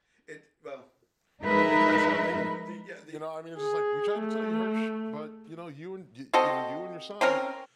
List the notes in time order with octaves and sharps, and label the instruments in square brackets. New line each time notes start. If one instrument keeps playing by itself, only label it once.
[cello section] F3 G#3 D#4 A#4 B4 E5
[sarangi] G#4
A3
[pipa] C4 F#4 A4 D#5
C4 C#4 A#4